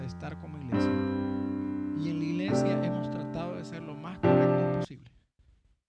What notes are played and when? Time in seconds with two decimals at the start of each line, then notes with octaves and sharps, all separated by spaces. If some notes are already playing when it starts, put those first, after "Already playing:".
Already playing: F2
0.72 G2 G3 C4
2.48 C3 A3 D4 G4
4.23 C3 F3 D4 G4